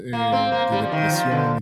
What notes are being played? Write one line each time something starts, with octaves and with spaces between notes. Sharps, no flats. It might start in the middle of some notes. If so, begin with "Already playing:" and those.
A#3
C4
A#3
G3
F3
D#3
F3
D3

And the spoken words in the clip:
eh, de depresión y